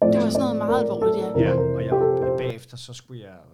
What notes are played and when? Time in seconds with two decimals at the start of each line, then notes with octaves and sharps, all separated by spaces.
0.02 A2 F3 A3 C4 D5
0.35 D5
0.68 A#4
1.02 A4
1.34 F2 C3 E3 A#4
1.46 C5
1.58 A#4
1.92 G4
2.01 A4
2.22 C5